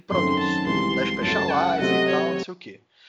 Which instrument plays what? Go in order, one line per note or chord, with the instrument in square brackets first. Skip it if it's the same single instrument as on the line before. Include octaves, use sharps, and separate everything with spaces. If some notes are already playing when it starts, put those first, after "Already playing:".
[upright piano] F#2 D#3 A3 C4 [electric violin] C6
[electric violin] A5
[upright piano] C2 C3 E3 G#3 [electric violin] C6
[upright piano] F#2 C#3 F#3 A3 [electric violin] A5
[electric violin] F#5
[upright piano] C3 F#3 A3 C4 [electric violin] D#5
[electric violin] C#5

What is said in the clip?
produtos da Specialized e tal, não sei o que.